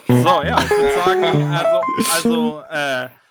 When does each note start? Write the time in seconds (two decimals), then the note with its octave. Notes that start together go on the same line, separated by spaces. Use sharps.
0.09 B2
0.26 G#5
0.43 E2
0.71 G#4
1.07 F#4
1.33 D3
1.65 E5
1.83 C6
2.25 A#3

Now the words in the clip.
So, ja, ich würde sagen, also, also äh,